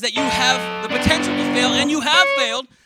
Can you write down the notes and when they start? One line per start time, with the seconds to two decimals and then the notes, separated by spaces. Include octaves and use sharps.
0.17 A4 D#5
0.91 B3 D4
2.14 C#5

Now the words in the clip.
that you have the potential to fail and you have failed,